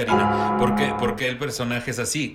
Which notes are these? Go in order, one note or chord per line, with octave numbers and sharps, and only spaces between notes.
C#2 G#2 F#3 G#4 B5 F6